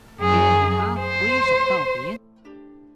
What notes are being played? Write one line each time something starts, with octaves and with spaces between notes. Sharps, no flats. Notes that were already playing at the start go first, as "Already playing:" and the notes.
F#2 G#4
C5